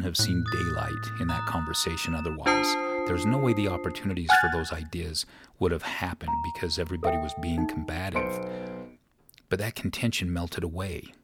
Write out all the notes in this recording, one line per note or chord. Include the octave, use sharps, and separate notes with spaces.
A2 F#6
D#6 A6
A#5 D#6 F#6
E7
D4 F4 C5 A5 D#6 C7
F#5 G#5 F6 F#6 G#6 A6
A#5
A4 E5 G5
D#4
B1 B3 C5 C6 C#7 D7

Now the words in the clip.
have seen daylight in that conversation otherwise. There's no way the opportunities for those ideas would have happened because everybody was being combative. But that contention melted away.